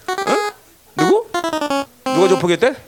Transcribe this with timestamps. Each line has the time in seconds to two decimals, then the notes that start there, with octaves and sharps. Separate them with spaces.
0.08 F#4
0.18 G4
0.27 G#4
0.98 F#4
1.34 F4
1.44 E4
1.53 D#4
1.61 D4
1.70 C#4
2.06 C4